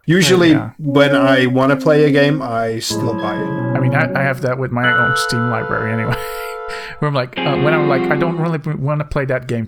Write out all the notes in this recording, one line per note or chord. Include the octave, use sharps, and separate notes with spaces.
C#4
C4
A2 F3 F#3 G#3 E4
G#6
C#3 G#3
B2 C#4
F#3
A4 B4 F5 E6 F#6 F#7
F3 G3 C4 F4 F#4 G#4